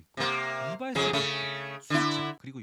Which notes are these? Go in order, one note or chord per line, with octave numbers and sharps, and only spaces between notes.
C3 A#3
F2 C#3 G#4
C#3 A3
D3 E4